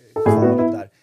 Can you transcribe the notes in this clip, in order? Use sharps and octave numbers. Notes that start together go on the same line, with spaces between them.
A4
A2 G#4
B3 F#4
E4